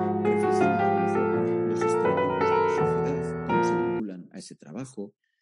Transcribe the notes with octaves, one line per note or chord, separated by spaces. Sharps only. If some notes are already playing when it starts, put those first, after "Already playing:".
Already playing: G#2 F3 F#4
G#4
F#4
G#2 F3 F4
G4
G4
A4
A#2 F3
A4
A#4
F#2 D#3 B4
B4
A#4
A4
A#4
E2 B2 A4
A#2 F3 A#4